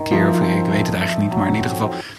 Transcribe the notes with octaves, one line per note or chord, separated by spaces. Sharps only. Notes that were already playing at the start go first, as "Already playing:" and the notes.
Already playing: D#3 D#4
F3 A3
C4
A3
A3
F#3
C4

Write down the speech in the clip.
keer. Of ik weet het eigenlijk niet. Maar in ieder geval,